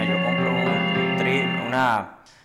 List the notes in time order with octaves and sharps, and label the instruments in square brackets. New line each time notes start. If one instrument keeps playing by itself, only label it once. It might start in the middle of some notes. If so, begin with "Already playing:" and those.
Already playing: [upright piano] F2 C#4 [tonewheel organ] F3
[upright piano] F#3
C3
C#2
C3